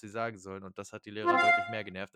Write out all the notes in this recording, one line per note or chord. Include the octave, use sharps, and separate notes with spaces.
F4
C4
F5